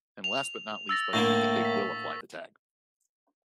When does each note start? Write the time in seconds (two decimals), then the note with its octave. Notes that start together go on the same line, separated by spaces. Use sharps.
0.24 F7
0.89 E6 A6 A#6
1.13 A2 D3 A#3 C#6 A#6
1.65 B6